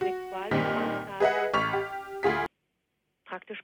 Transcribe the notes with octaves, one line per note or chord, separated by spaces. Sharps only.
F#4
G2 A#2 D#3 C4 B6
G#4 B4 D#5 E5 F#5
A1 C#6 F6 B6 F7
G4
D2 F4 G#4 B6